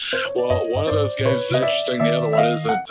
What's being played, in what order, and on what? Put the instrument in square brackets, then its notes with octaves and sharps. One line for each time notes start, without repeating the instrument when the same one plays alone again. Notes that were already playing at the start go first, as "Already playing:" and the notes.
[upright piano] C5
C#5
D5
[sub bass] F#2 [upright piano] C#5 D#5
[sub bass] G2 [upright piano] D#5
[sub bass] G2 [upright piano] C5 D5
[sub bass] G#2
A2
[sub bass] A#2 [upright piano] B4 C#5
[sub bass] C3
[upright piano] D#5
D5 E5
[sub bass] D#3 [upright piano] D5 E5
[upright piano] E5
D#5 F5
F#5